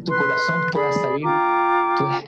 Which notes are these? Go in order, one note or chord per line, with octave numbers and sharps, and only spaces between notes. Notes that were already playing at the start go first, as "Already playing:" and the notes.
B4 C6
G#4 D5 B5
F4 G5 A#5 D6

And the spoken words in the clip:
tu corazón pueda salir, tú eres